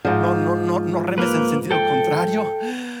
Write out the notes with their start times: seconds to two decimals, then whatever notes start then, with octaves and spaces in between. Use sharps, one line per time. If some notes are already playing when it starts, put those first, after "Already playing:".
0.05 G#2 F3
1.18 A#3 B4
1.71 A4 G5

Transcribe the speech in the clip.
no, no, no, no remes en sentido contrario.